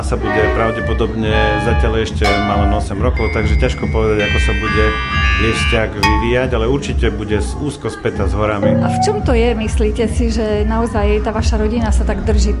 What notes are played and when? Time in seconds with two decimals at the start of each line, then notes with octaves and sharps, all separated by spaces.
0.23 D#4 F#4 G4
0.59 D5
1.31 D5 G#5
2.24 F4 D5 F#5
3.17 C7 C#7
4.19 G6 A#6 B6 D7 E7 G7
4.63 D6 D#6 F#6 G#6 C7
5.10 D6 D#6 G#6 C7 F7
5.22 A6 C#7 D#7 E7
5.56 G#6 D7 F7 F#7
6.03 A5 C#6 A#6 C#7
8.62 G2 B2 E3 A#3 C5 C#5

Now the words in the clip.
sa bude pravdepodobne zatiaľ ešte má len 8 rokov, takže ťažko povedať, ako sa bude jej vzťah vyvíjať, ale určite bude úzko spätá s horami. A v čom to je, myslíte si, že naozaj tá vaša rodina sa tak drží